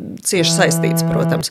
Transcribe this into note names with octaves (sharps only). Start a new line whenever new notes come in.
E3